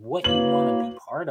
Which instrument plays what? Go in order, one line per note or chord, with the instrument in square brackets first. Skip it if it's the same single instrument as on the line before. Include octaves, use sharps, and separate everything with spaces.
[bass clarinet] A#3 [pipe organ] E4 F#4 C#5 [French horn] B4 [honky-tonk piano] F#7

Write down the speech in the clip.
what you want to be part